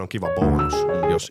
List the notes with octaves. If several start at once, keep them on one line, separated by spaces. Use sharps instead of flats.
C#5
D2
E6
G#4
C#5
G#4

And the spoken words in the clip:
on kiva bonus, mm. jos